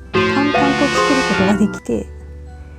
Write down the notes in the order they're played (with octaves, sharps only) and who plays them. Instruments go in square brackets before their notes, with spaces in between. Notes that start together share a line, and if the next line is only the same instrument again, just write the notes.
[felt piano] A2 [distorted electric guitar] F3 [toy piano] F#4 [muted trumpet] C5
[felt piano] D2 A#6 D#7 [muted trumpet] F#4 [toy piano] B4 F5 F#5
[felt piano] G#4 C5 [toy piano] C6 D#6
[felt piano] B1 G4 F6